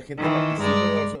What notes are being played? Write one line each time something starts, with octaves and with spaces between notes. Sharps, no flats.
D#3 E3 E4
G2 G#3 D5 A#5